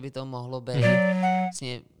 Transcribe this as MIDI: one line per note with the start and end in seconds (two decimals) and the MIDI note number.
0.82 1.44 54
0.82 1.11 74
1.22 1.48 78